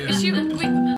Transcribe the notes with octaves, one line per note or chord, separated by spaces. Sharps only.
G3
D#4
F3 B3 G5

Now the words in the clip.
you. She. We,